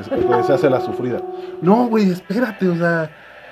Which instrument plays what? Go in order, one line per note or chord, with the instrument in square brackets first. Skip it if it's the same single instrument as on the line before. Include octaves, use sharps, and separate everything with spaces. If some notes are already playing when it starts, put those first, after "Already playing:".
[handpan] F4 F#4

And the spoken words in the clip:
que se hace la sufrida. No, güey, espérate, o sea,